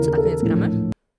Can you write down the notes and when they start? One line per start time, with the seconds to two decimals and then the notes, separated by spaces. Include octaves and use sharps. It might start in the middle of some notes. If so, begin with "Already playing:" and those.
Already playing: D#2 C#3 E3 A#4
0.17 A4
0.42 A#1 A2 E3